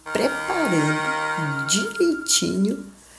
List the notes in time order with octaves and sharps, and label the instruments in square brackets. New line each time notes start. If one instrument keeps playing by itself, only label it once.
[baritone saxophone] D#3 [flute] F6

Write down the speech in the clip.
preparando direitinho